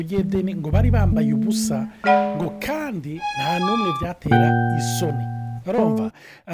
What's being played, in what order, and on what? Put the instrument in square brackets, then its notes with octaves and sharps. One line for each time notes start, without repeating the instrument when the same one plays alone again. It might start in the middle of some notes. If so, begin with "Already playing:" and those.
[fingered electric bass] G3
F#1
A3
[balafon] G#3 G#4 D5 F#5 B5
[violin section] G#5
[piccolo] D6
[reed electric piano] A#2 F#5 G5 G6
A3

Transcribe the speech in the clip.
ry'edeni ngo bari bambaye ubusa ngo kandi nta n'umwe byatera isoni. Urumva?